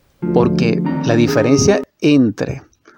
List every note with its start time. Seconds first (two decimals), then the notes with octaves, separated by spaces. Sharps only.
0.22 D2 F3
0.85 D#2 C4 D4 A#5
1.27 G4 G#4